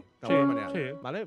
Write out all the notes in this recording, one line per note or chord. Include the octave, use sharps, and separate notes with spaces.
C#4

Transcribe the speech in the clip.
De Sí, alguna manera. sí. ¿Vale?